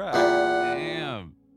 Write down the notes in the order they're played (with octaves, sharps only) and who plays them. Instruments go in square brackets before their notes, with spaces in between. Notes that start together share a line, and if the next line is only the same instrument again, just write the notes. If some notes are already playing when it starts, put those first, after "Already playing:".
[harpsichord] E2 A#2 G3 [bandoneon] F#5